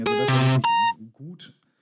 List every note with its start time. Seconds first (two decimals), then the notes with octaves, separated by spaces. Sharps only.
0.07 G#4
0.28 C3
0.65 A#5